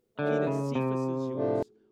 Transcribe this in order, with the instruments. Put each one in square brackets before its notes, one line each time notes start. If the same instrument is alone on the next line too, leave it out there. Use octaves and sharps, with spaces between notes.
[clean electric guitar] D3 [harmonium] D#3 F#3 A3
[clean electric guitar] C#3
C3
[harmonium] A2 F3 A3 D4